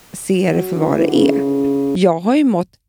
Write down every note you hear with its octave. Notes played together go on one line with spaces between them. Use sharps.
F#3
D3
E3
E3
D3
C#3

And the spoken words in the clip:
se det för vad det är. Jag har ju mått